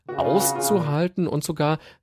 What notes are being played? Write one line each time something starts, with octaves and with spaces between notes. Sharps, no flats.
C#3 F#4
F4
F#4
C#3 F4
A#2